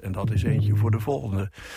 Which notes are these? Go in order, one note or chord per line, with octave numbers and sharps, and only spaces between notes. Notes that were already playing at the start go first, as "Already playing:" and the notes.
A2
F2
C#3
G#2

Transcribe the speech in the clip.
En dat is eentje voor de volgende,